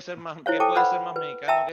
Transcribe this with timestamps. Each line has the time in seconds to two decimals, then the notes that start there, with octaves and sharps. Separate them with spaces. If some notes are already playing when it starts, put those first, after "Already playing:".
0.46 E4 C5 C#5 F5
0.60 A4 G5 A5 D6
0.75 B4 C5 D5 F5 F#5 B5
1.16 B4
1.48 E5 G5 A5 A#5 E6